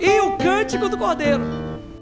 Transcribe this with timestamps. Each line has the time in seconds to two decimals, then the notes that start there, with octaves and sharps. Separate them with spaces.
0.07 G4
0.40 C4
0.73 B3
1.24 D#2